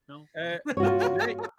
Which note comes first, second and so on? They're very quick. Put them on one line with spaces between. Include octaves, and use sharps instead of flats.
C#5 F#4 F4